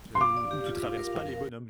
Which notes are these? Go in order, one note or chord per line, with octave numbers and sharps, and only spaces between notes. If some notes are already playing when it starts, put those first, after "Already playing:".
C6
F5 D6
D5
G4
F4
F5
A#4
F5
A#4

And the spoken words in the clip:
Ou, tu traverses pas les bonhommes.